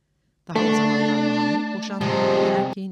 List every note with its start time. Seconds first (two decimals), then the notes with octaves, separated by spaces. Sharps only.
0.56 A3 D4 F#4
2.01 C3 F3 G3 G#3